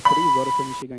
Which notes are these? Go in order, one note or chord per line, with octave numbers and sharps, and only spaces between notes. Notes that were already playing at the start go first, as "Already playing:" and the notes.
B5